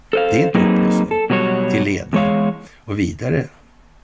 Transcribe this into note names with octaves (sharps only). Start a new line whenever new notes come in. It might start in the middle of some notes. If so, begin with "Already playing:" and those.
A4 C5 F5
F#3 A#3 C4 D#4 G#4 B4
A4
B2 F#3 G3 D4 C#5
E2 G#3 C#5 F5